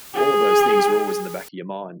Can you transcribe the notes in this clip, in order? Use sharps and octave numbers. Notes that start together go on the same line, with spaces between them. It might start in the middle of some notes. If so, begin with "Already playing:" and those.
G#4